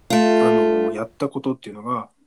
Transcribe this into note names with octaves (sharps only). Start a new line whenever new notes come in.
A3 F4